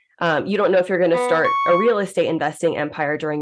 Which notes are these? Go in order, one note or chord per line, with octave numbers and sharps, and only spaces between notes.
B3
C#6